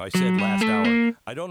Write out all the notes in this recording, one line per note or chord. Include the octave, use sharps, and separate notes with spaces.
F#3
G3
A3
A#3